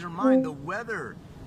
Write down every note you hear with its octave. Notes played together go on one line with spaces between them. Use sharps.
C4